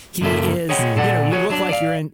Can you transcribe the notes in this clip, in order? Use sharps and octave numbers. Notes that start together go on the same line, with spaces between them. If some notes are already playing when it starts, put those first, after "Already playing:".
F#2 C#3 A#3 C#4 A4 E5
G#4 C#5 D#5 F#5 G5
A#2 A4 D5 F#5
F#4 G#4 C#5
F#3 D4 D5
D5 F5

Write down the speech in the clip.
he is, you know, you look like you're in,